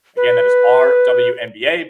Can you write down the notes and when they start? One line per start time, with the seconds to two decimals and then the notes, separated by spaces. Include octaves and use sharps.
0.17 B4